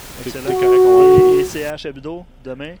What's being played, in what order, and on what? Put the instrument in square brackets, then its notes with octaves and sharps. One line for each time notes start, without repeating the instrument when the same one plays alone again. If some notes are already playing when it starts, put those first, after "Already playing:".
[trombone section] F#4